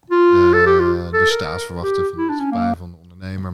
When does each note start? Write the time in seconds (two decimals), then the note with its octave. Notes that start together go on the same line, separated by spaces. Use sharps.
0.10 F4
0.53 A4
0.66 G4
0.80 F4
1.14 A4
1.31 A#4
1.83 G4
2.18 E4
2.29 D4
2.40 C#4
2.52 A#3